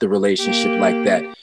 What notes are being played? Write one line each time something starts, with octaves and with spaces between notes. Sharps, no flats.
A#3 G4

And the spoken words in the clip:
the relationship like that.